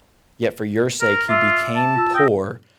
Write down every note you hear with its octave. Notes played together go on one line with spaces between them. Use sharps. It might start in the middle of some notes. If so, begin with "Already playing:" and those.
A#4
F4 E5 D6 E6
A5
F4 E6
G5 D#6 E6 A#6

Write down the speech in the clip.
yet for your sake he became poor,